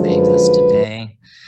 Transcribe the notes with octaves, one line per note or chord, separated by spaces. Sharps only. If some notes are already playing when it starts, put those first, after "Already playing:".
Already playing: F#2 D3 F3 G#3
B4